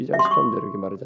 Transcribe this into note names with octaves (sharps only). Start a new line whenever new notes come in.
E5
C6
D#6
C#6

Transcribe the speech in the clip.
2장 13절 이렇게 말하지